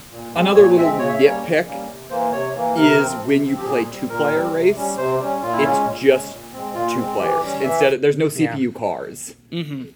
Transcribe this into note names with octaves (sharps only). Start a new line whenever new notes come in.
A#2
G#3 C4
A#2 C#5
G#3 C4 E5
C#3 C#5
E5
C#5
G3 A#3 C#4
C#3
G3 A#3 C#4
C3
E3 A#3 C5
C3 C#5
E3 A#3
C3 A#4
F3 C4
C3
F3 C4
G4
A#2 G#4
G3 C4
A#2 A#4
G3 C4
C3
G3 C#4
C3 C5
G3 C#4
A#2 F4
E4
G#3 C#4 F4
A#2
G#3 C#4
A#2
G#3 C4
A#2 F4
G#3 C4
E3 G4
G3 C#4
E3 E5